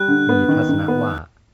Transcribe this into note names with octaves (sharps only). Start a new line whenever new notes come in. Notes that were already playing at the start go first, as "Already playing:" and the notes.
Already playing: G3 F#6
D3
B3
D#3
D#3
B3